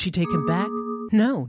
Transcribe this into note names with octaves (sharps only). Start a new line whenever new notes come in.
A#3 G#4 D6 D#6